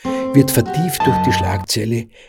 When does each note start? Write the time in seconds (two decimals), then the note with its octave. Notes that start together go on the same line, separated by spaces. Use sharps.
0.05 A3 C4
0.66 F#4 G4
1.00 F#2 C3 D#5 A5